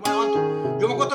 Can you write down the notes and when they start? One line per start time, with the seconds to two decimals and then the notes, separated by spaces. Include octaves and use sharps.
0.05 C#4 G#4
0.35 D#3
0.64 C3
0.94 F#3